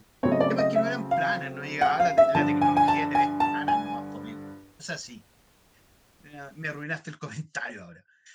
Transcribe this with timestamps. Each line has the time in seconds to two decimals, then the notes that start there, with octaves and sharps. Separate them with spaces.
0.23 C#3 F#3 A3 C4 C#5
0.32 D#5
0.40 D5
0.58 D#5
0.75 E5
1.11 F5
1.81 F#5
2.00 F5
2.18 E5
2.35 G2 D3 F3 A5
2.62 G#5
2.77 G#5
2.88 A5
3.15 G#5
3.40 A5
3.68 G#5